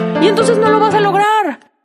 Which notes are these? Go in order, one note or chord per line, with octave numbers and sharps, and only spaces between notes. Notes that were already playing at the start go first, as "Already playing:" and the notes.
Already playing: F3 A3
A#3 D4
F3 C4
D4
E3